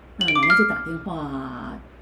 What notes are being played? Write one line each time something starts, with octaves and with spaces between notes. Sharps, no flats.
F#7
D7
D6
C7
F6